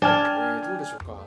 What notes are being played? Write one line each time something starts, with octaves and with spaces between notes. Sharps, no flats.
D4 G5 G#5 F6